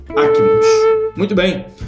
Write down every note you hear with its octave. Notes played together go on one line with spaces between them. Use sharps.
A4